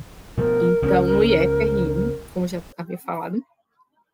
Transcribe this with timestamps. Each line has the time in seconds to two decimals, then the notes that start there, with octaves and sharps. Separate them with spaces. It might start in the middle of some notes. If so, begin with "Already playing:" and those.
0.37 B2 F3 A3 A#4
0.82 C#2 F3 C#4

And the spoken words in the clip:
então no IFRM, como já havia falado.